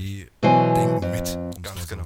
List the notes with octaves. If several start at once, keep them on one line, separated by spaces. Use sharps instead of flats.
B2 E3 F#3 C5 G#5
F2